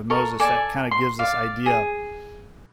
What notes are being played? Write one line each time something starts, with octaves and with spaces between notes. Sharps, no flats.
A4 A#4 C#6
A4 D5 G#5 A5
C6
D5 F5
G#4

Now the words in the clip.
of Moses that kind of gives this idea